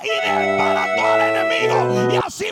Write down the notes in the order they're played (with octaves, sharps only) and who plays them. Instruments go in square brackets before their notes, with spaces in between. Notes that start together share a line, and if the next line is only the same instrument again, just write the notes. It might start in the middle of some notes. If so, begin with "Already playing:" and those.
[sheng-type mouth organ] E5
F#5
[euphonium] G2 [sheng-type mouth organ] E5
[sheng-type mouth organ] F#5
E5
F#5
E5
F#5
E5
[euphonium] A2 [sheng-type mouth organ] F#5
[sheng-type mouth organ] E5
[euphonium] B2 [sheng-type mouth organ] A4
[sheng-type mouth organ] C5
B4
D#5